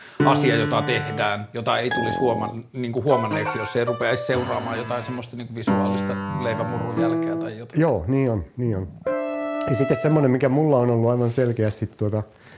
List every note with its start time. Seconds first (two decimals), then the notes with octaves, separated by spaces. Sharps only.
0.20 D3
1.91 F1 G#5
3.09 B4 E5 B5
3.31 D#3 D#4 A#5 D7
3.45 C5 F#5 A5 C#6 F6
3.87 D5
4.33 G#1 F#2 B2
4.76 A2
5.67 G2
6.97 E3
9.07 D4 C5 E5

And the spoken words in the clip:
asia, jota tehdään, jota ei tulisi huoman, niin kuin huomanneeksi, jos se ei rupeaisi seuraamaan jotain semmoista niin kuin visuaalista leivänmurun jälkeä tai jotain. Joo, niin on, niin on. Ja sitten semmoinen, mikä mulla on ollut aivan selkeästi, tuota,